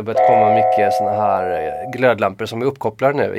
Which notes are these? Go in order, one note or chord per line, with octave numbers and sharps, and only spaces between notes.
C5 D#5 E5 F#5